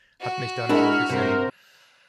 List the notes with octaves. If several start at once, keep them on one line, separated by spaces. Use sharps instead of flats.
F#4
G#3 D4 E4 A#4 B5 F6
G2 C3 A#4 C5